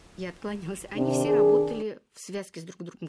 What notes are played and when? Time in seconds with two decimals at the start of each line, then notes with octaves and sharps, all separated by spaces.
0.96 C3 D#3 D4
1.26 G#4